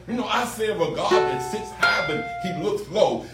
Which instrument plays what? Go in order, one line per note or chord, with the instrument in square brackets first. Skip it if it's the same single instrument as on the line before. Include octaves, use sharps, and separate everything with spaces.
[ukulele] F#4 A4
[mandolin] F5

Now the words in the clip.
You know, I serve a God that sits high, but he looks low.